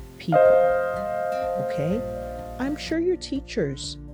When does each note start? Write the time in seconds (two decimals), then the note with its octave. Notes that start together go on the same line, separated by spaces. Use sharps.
0.32 C5 D#5 F5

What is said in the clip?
people. Okay, I'm sure your teachers